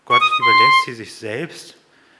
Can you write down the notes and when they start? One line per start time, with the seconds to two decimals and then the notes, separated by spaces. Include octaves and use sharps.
0.10 C#6
0.21 D#6
0.31 D#6
0.41 C6